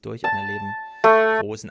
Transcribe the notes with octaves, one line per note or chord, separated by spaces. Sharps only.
A5
A3